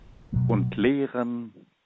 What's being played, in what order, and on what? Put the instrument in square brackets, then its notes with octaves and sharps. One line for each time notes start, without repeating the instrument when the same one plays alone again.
[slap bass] B2 F#3 A3